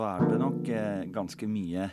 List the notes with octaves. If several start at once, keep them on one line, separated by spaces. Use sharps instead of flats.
D3 F3 A#3 B3 A4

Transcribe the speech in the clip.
er det nok eh, ganske mye